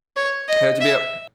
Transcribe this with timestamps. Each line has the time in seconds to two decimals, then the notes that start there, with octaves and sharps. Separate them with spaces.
0.17 C#5
0.48 D#5
0.80 E5